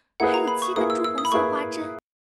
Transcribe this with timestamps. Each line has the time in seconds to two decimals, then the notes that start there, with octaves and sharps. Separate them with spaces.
0.20 A#3 E4 G#4 B4 F#5
0.34 A#5
0.48 B5
0.62 C#6
0.76 A#3 E4 G#4 B4 D#6
0.90 E6
1.04 E6
1.18 D#6
1.25 B5
1.32 A#3 E4 G#4 B4 C#6